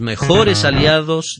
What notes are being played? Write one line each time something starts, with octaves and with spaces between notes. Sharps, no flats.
C#3
G2 C#3
G#2
F#1 A2 C#3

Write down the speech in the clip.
mejores aliados